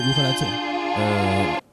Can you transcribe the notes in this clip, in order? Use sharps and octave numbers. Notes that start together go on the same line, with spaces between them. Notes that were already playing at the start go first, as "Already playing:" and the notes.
Already playing: D4 F4 G#4 G6